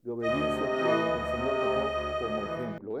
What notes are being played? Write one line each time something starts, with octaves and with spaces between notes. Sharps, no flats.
D2 D#5
C3
E3
D2
C3
D2
D2
D2
E3